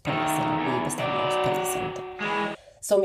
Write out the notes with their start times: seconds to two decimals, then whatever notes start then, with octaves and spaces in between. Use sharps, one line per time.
0.07 D#3 A3
0.58 E2
1.00 F#3 D5
2.21 E3 G#3